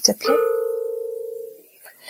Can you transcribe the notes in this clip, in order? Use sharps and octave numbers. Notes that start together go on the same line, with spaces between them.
A4 A#4 C5